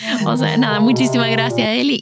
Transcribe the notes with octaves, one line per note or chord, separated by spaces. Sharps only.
A3
D#3
D#3
D3
C3
C#3
B2
C3
C3
A#2